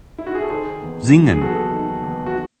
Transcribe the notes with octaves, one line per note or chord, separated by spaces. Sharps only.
E4
F#4
G#4
A4
D#3 G#4 C5
E2
F#3
G#4
E2 F#4 A4
D#3
E2
F#4